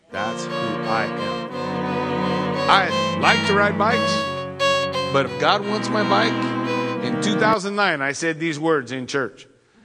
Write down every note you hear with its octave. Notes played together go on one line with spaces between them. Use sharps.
D3 F3 A#3 C5
C#5
C#5
C5
F#2 D3 F#3 B3 D#4 C5
B4
C5
C#5
G2 E3 A3 C5
A#4
C#5
F#2 C#3 F#3
C#5
C5
B4
B2 G#3 C4 E4 A#4
A#4
B4
C3 D#3 G3 A#3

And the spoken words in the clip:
That's who I am. I like to ride bikes, but if God wants my bike, in 2009, I said these words in church.